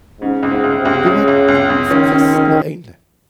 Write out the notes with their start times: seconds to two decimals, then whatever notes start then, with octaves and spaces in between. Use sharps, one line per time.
0.21 G#2 C#3
0.43 C#2
0.50 G#2
0.64 C#2
0.78 C3
0.85 C#2
1.06 C#2 C#3
1.28 C#2
1.48 C#2
1.70 C#2
1.91 D#3 C#4
2.12 C#4
2.33 C#4